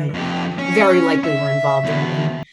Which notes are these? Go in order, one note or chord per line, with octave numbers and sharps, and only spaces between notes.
F2 G4
C#4
E5
E2 B2